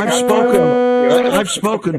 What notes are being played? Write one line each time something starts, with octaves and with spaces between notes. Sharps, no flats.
A#3
B3
B3
C#4